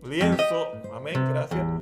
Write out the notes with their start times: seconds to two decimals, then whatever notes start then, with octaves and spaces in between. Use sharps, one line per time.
0.21 F2
0.39 D#5
1.15 C3
1.51 E2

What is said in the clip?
lienzo, amén, gracias.